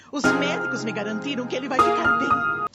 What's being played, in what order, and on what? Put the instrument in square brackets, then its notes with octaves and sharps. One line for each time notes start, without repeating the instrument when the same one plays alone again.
[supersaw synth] C3 F3 C4 D#4 G#4 [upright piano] F6
[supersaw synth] A#3 G#4 F5 [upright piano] D#6
[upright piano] F6
D#6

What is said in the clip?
Os médicos me garantiram que ele vai ficar bem.